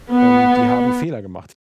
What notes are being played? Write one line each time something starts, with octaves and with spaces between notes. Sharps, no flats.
B3